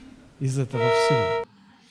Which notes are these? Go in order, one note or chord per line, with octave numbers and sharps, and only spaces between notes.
A#4 E5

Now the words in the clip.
из этого всего.